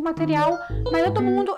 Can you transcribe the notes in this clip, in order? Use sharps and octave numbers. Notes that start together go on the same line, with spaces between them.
D#3
D5
F5
G#1
B4
G#2
B3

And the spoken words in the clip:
material, mas todo mundo